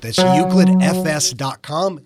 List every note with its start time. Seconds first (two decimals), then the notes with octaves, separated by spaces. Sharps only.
0.18 F#3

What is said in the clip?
That's euclidfs.com.